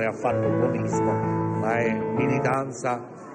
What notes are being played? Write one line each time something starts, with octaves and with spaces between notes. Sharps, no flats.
B4
A2 C#5
E3 C#5
B4
A2
A2
E3 A4
A2
E3
A2
A3
A3
A3
A3
C#3 A4
C#3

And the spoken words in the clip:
è affatto buonismo, ma è militanza